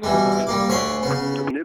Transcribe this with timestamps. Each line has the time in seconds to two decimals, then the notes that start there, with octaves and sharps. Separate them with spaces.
0.04 B2 E3 G3
0.32 E4
0.47 G3 A#3 D6
0.68 D2 C#5 G#5 B5 C6 D6
1.03 C#3 B3